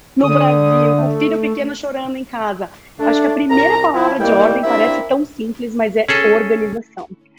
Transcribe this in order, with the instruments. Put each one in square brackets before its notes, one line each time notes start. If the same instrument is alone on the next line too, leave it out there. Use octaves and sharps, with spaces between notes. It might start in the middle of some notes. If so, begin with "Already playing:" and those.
[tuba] D3 [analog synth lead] D#6
[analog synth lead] A3
[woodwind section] A3 D4
C2 A#5
F3 E4
C2 D#3 G3 A#3 E4 G5
G3 A#3 C4 D4 E4 E5
[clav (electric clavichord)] C#4 G#4 A4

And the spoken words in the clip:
no Brasil, com o filho pequeno chorando em casa. Acho que a primeira palavra de ordem parece tão simples, mas é organização.